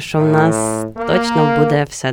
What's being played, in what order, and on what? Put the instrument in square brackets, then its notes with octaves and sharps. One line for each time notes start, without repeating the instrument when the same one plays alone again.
[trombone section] A2
A#3